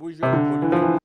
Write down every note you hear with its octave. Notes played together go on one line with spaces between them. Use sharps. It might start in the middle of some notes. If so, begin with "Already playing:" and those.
C3
D3
E3
F3
E3